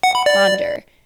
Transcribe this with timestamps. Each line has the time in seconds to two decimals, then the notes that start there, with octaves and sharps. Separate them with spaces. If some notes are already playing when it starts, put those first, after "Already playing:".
0.03 F#5
0.15 B5
0.26 D5